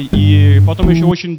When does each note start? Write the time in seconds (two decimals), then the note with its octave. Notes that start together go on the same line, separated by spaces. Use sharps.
0.13 G2
0.83 E3